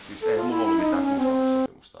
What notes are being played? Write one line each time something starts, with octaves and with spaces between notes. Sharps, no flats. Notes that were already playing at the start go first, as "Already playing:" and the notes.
A4
F4
E4
E4
D#4
C#4
C#4
C4